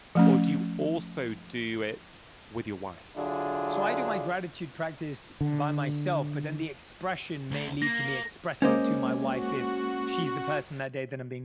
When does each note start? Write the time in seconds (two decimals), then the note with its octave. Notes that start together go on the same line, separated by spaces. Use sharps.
0.15 F3 A3 C#4
3.16 D3 F#3 D4 E4 F4 G#4
5.41 D3
7.51 D2
7.82 A#3 A#6
8.62 G#3 A#3 C#4 C5 D#5 D6
9.30 F#4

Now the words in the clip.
or do you also do it with your wife? So I do my gratitude practice by myself, but then the expression may lead to me expressing it to my wife if she's the person that day that I'm being